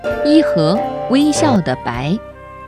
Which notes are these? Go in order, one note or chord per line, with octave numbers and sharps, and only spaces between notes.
A4 D5 F5
D3 C4
A2 G3 C5